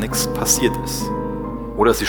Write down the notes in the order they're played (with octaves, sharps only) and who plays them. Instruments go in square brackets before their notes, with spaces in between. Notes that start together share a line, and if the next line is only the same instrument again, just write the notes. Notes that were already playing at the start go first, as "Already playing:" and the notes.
Already playing: [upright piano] C3
D#3 G#3 B3 C6
C3 A#5
D#3 G#3 B3 B5
A#2 C6